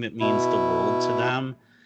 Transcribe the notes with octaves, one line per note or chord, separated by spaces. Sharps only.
B2 E4